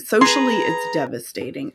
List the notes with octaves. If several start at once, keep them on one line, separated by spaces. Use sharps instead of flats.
G#4 B4 A#5 C6